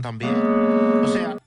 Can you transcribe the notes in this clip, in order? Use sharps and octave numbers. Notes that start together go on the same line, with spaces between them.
C#3 F#3 G#3 A#3 B3